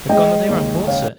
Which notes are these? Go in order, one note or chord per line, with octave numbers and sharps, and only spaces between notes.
G#3 D#5 G5
D#2
C#3 C#5 F5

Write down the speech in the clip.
dan kan dat heel erg botsen.